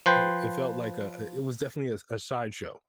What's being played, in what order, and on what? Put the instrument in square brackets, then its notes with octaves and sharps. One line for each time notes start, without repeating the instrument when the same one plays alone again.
[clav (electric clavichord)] F3 B4 C5 G5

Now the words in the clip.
it felt like a it was definitely a, a sideshow.